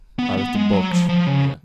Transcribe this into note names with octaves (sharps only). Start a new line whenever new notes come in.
B3
B3
G#3
F#3
F3
F3
C#3